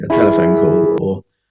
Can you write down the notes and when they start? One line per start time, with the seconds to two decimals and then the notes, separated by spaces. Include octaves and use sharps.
0.10 E4 G#4 B5 C#6